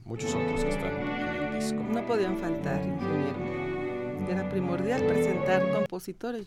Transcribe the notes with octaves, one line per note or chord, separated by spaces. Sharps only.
E2 C#3 G3 B3 A4
C#3 G3 D4
B2 A3 D4 F#4
D2 D3 A3
B2 G3 B3 D4 E4
A2 G3 D4
F#2 D3 G3 C#4
G2 D3 F#3 B3 D4 G4
C#3 E3 B3 D4 F#4
B2 G3 D4
F#2 D3 G3 B3 D4
C#3 G3 D4
E2 B2 G3 B3 D4 A4
D2 C#3 F#3 C#5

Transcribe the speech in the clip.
muchos otros que están en el disco. No podían faltar, ingeniero. Era primordial presentar compositores